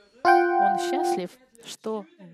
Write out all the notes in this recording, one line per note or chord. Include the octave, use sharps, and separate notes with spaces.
F4 F#5 G5